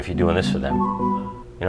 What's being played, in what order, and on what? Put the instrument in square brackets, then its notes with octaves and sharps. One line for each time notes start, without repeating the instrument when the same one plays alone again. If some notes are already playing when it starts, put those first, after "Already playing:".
[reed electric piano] C#3 G3 B3
C#3 G3 B3
[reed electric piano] A2 G3 B3 F#4 B4 [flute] A5
[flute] C#6
B5
[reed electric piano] A2 G3 B3 F#4 B4 [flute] B5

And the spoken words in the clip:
if you're doing this for them. You